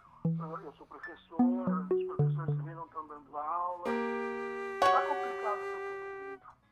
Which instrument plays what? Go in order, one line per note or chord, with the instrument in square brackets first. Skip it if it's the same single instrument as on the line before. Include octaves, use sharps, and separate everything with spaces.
[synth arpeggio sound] E3
A6
B3
F#3
F#4
D3
D3
[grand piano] A#3 [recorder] G4
[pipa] F#4 C#5 [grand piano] F#5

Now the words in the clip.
Eu sou professor, os professores também não estão dando aula. Tá complicado para todo mundo.